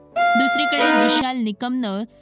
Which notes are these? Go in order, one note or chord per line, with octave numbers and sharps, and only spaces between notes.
F5
B3 D#4 B4